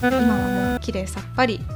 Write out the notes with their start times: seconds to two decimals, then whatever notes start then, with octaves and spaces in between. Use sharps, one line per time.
0.03 B3
0.11 C4
0.19 B3